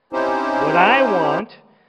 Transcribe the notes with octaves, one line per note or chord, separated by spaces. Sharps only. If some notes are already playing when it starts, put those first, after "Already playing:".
C4 C#4 D#4 E4 G4 C5